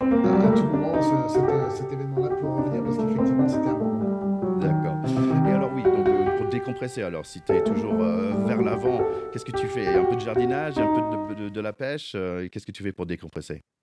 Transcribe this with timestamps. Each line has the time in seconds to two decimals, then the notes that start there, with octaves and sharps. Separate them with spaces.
0.01 C4
0.11 A#3
0.24 F#3
0.33 G3
0.43 A3
0.52 A#3
0.73 D4
0.94 D#4
1.35 F#4
1.43 G4
1.48 A4
1.62 G4
2.17 F#4
2.30 G4
2.43 D#4
2.58 D4
2.71 A#3
2.85 A#3
2.98 A3
3.14 A#3
3.18 C4
3.39 D4
3.53 D#4
3.66 G4
3.80 A3
4.01 G3
4.21 G3
4.42 F#3
4.62 D#3
5.04 C3
5.16 C3
5.30 D#3
5.45 G3
5.85 F#4
6.06 F#4
6.26 G4
7.49 A4
7.65 A3
7.70 A#3
7.90 A3
8.31 G3
8.44 A3
8.58 F#4
8.72 G4
8.85 F#4
8.99 A4
9.54 G4
9.87 G4
9.94 F#4
10.36 F#4
10.76 D#4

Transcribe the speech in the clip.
à, tout moment, cet, événement-là pour revenir parce qu'effectivement, c'était un bon moment. D'accord. Et alors oui, donc euh, pour décompresser, alors si tu es toujours vers l'avant, qu'est-ce que tu fais? Un peu de jardinage, un peu de, la pêche Qu'est-ce que tu fais pour décompresser?